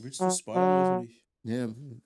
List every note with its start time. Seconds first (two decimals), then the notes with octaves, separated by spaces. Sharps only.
0.21 F#3
0.55 F#3